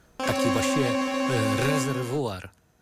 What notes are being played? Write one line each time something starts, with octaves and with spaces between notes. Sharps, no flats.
C4 C#5